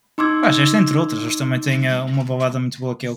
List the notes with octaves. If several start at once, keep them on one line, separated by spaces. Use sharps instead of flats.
D#4 C6 D6 E6 G#6